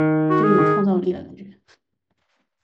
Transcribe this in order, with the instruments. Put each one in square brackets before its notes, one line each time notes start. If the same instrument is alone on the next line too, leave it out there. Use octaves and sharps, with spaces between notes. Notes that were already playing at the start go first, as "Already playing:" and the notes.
Already playing: [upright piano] D#3
[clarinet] F#4
G#4
[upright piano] D#3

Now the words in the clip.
就有创造力了。感觉，